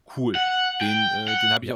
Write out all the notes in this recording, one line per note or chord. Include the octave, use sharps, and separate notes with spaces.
F#5
G5
F#5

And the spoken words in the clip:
cool. Den, äh, den habe ich Ja.